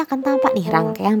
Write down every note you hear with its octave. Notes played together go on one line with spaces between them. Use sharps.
C5
A3